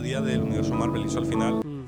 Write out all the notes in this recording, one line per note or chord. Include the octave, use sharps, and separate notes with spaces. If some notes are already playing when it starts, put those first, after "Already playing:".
Already playing: G#1
A3
F#1
E3
E3 B5 D#6
E3
E3
A3 A5 C#6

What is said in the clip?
día del universo Marvel. Y eso al final, Mm.